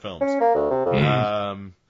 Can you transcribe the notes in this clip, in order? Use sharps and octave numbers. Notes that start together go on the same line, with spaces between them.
C#4
A#3
D2
C3
F2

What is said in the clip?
films. Um,